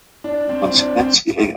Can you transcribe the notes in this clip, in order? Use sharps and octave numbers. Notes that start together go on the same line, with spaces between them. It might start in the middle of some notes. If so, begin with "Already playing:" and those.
D4
C4
C4
D4
C4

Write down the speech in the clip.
de consequentie.